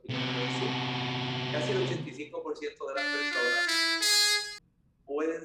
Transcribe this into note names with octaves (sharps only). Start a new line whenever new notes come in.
C3 B3
D4
F4
E4
G#4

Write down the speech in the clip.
clínico en sí. Casi el 85% de las personas pueden